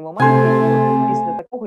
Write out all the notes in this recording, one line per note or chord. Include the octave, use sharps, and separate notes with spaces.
C3 A3 A4 C5 G#5